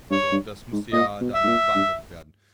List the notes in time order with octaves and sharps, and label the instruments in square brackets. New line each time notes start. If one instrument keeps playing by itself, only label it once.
[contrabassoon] G2 [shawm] C#5
[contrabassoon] G2
G#2
[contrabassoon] A#2 [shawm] D#5
[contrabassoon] B2
[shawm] E5
[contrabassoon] G#2
A#2
G2